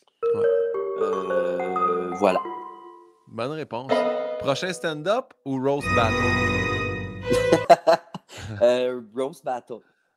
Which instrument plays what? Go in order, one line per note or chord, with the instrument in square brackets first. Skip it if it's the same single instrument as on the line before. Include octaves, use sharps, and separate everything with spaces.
[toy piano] A#4
C#5
G4
A4
C#6
C5
F#5
D#6
A4
F#5
C6
F4
[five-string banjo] B3 A4 D#5 F5 B5
[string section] G1 F#2 A#2 B4 D#6 A#6
A1 B4 C5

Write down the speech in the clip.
Euh, voilà. Bonne réponse. Prochain stand-up ou roast battle? euh, roast battle.